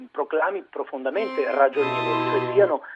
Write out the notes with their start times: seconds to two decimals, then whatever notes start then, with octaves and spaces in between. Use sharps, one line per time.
1.13 C4 C6
1.75 B2 E4 G4 A5 C6 D#6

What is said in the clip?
proclami profondamente ragionevoli, cioè siano